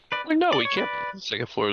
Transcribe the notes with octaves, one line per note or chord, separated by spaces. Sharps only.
B4 D5
D5
C#5
B4 D5